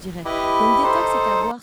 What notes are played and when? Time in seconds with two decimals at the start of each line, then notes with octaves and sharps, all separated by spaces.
0.25 E4 G4 B4 D#5
0.83 D#4 A4 C5